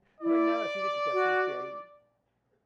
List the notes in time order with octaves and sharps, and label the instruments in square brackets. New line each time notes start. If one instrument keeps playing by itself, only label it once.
[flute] E4 [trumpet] D5
[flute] F#4